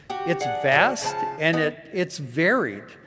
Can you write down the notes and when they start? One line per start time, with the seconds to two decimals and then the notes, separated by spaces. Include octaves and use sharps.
0.10 F#4 G4
0.41 D4 G#4 F#5
0.72 D3 F3 F#3
1.02 C#3 F3 A#4 A5
1.53 B3 D#4 G#4 B4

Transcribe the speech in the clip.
it's vast and it, it's varied.